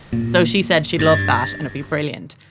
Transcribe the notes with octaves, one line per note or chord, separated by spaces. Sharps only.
A#2
G2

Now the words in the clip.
So she said she'd love that and it'd be brilliant.